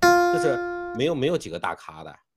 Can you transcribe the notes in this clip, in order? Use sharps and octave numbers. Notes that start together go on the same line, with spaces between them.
F4